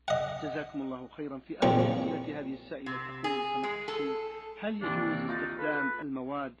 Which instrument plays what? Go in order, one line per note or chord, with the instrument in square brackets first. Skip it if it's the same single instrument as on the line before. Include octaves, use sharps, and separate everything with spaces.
[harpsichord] D#5 F#5
A#1 D#2 F3 C4 C#6
[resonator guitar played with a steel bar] C3
G#4
G#3
A4
[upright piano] D#2 C3 E3 [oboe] D4
[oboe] D#4 [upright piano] F4 A6
[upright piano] A4 [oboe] B4